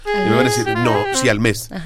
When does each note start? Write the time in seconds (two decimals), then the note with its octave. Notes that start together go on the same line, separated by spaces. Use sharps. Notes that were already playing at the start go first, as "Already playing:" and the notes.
0.07 G#4
0.66 G4
0.75 F4
0.85 D#4
0.95 G#4
1.05 G4
1.15 C4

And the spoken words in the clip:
y me van a decir, no, sí, al mes.